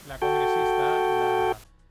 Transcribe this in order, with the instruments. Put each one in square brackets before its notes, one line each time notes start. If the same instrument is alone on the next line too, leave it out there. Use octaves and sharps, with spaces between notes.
[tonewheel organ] F#4 A4 G5